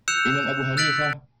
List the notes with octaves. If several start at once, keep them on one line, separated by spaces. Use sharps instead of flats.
E6 F#6 G6 C#7 E7 F7
E6 F#6 A6 B6 D7 F#7